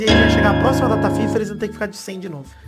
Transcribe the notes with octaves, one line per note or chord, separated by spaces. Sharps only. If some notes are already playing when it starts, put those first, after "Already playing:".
D#2 G#2 C#3 F3 G#6